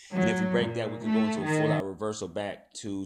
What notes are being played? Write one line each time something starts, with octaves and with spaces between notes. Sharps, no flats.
F#3
A#2
A3
D#3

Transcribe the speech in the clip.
And if we break that, we can go into a full out reversal back to